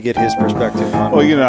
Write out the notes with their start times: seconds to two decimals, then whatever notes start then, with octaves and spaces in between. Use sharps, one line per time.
0.17 A1 G5
0.37 G#2 F3 A3 C4
0.55 A1
0.74 G#2 F3 A3 C4
0.93 A1 G#5
1.11 G#2 F3 A3 C4